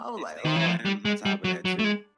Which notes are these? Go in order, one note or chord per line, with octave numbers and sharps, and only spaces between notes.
D#3
E3
F3
G3
G#3
G3
F#3
F#3
A3
G#3